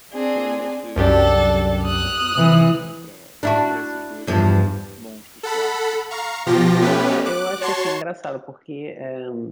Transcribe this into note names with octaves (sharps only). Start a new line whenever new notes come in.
C4 D4 G#4
C2 F#2 D4 G4 A4
D#6 F6 F#6
C3 E3
D4 E4 F#4
E2 G2 F3
A4 F#5 B5
F5 A#5 C#6
B2 F3 F4 G4 A#6
A3 B3 C#4 G4 B4
D6 F#6
F#4 C#5 A5 C6 C#6